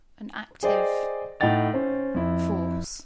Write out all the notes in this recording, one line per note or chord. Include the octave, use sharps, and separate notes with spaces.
G#4 C5 D5 D#5 G5
A2 D#4 F#5 G5 A6 F7
C#4 C5
F2 E4